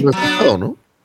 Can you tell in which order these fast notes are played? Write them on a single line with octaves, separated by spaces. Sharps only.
F#3 B3 D4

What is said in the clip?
el resultado, ¿no?